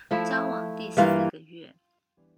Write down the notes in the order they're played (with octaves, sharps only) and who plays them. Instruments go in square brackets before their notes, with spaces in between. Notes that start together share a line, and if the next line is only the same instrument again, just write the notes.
[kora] F3 A3 E4
G2 E3 A#3 F4